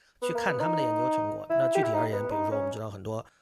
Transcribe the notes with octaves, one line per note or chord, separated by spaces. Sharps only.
B3
A#3
B3
D#4
E4
E4
G4
E4
D#4
B3
D#4
C#4